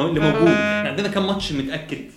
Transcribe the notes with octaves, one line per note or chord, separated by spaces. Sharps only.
G#3
A3
G#3